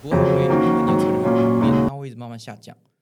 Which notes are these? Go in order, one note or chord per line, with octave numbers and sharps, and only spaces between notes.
F2 C#3 F#3
D#3 A#3 C#4 F#4
G#2 D#3 F#3
A#2 F#3 C#4 F4
D#2 C#3 G#3 D#4 F#4